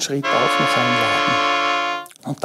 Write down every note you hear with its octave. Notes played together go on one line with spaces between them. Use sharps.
D3 F4 C#5